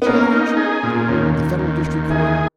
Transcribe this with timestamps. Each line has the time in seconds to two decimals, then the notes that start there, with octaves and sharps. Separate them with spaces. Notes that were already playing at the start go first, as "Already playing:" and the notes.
0.02 B3
0.06 A#3 C#4
0.32 D#4
0.57 G#4
0.83 A#2
1.09 D#2 C#4
1.34 D#2
1.59 D#2
1.85 D#2
2.03 D#4
2.10 E3 E4 G#4